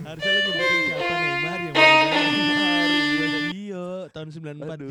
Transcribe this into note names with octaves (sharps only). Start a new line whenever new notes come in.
D5
C5
F4
D#4
D4